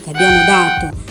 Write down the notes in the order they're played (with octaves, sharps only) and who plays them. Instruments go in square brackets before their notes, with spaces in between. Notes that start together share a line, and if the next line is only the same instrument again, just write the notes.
[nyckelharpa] F#5 G5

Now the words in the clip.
che abbiamo dato